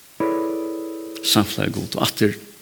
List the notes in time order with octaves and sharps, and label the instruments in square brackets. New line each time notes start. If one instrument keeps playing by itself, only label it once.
[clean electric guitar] E4 G#4 A4 B4 C#5 D5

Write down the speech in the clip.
samfunnet er god. Og at det